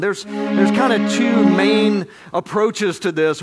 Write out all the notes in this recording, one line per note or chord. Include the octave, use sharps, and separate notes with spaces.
G#3 C#4